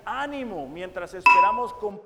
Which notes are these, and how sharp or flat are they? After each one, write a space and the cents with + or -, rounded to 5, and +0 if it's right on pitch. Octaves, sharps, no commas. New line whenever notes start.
B5 +0